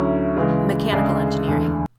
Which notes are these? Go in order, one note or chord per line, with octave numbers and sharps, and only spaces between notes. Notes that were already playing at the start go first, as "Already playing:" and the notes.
Already playing: D2 D3 F#3 C#4 E4
C#3 E3 G#3
D2 C#3 G#3 D4 G#4
E2 D3 A3